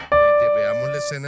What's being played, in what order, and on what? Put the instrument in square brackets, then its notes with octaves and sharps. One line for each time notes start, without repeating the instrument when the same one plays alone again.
[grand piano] D5